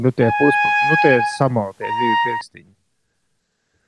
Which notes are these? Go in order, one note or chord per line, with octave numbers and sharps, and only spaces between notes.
G#5
A#5